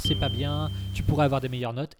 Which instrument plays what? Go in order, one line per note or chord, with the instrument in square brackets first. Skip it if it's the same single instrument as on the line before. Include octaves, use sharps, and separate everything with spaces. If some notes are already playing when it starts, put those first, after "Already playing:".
[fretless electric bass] C#2 G2 E3 [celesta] G7